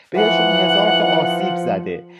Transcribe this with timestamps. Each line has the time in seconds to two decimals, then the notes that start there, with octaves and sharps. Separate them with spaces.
0.15 E3 F3 F#5